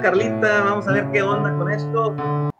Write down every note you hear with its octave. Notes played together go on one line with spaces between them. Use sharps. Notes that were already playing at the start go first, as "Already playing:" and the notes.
Already playing: B2
A2
A2
C#3
D3
D3